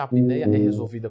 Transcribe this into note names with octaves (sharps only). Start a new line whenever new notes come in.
B2
G#2